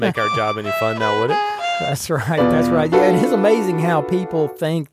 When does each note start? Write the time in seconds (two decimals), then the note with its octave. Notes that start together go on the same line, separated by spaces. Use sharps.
0.17 D6
0.66 E5
1.00 B4
1.30 G#4
1.61 F5
2.37 E2 B2 F4 B4 D5
2.92 D4 F4 F#4 A4 B4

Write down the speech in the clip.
make our job any fun now, would it? That's right. That's right. Yeah, it is amazing how people think